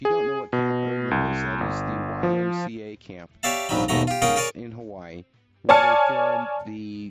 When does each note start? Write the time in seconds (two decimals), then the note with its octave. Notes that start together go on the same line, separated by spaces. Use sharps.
0.05 G#4
0.53 B2
1.11 C2
1.61 G1
2.23 F3
3.43 G4 C#5 D5 E5 F5 A5
3.69 A#1 F2 G#2 F#3 G3 B5
3.88 D#2 G#2 B2 A3 F#5 A#5
4.07 F4 G4
4.22 C#4 F4 G#4 A#4 F#5 G5
4.36 G#4 A#4 C#5 D5 G#5
5.69 C#5 D5 G#5 A5 F6 C#7